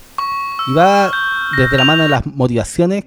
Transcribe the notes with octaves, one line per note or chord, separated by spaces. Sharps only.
C#6
E6
F6
G6
A#6
F7